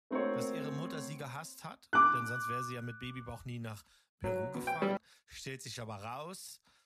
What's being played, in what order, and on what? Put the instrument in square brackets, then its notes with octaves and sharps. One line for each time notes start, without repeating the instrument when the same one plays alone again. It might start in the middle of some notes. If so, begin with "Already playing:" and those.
[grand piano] A3 A#3 C4 F#4 C5 C#5
[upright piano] D6 F#6
[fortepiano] F#3
B2
G5
G3